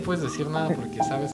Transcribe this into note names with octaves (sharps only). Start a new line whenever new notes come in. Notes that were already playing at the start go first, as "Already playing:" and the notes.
Already playing: D#2 G#3
D#3
B3
G#3 G5
D#2
D#3 G5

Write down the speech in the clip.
puedes decir nada porque sabes